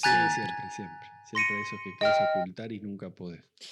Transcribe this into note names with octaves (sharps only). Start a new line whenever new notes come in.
G#5 A#5 F#6 G#6 A6 B6
C6 A#6 C#7 D#7
D#5 G5 F6